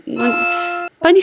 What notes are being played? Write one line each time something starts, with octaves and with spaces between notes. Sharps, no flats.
F4 E6